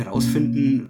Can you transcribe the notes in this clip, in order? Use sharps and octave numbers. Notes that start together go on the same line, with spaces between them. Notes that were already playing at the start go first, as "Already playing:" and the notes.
B2 A#3 C#4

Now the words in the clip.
herausfinden,